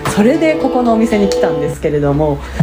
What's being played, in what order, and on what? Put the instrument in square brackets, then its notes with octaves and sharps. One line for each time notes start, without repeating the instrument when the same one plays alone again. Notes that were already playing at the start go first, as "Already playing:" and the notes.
Already playing: [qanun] D3 A3 E4 G4 A4
B2 A3 E4
D4
C4
C4
B2 A3 B3
C4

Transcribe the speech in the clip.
それでここのお店に来たんですけれども